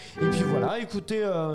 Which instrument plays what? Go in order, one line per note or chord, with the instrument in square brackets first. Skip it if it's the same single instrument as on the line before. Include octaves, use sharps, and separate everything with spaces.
[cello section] G#2 E3 G3 B3 G4